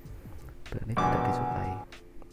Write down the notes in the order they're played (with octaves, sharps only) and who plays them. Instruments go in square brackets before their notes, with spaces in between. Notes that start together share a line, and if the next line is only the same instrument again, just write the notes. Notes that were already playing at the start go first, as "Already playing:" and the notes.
[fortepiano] A#1 D6 [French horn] B2 [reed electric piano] F#5 G#5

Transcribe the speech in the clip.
Berani tidak disukai.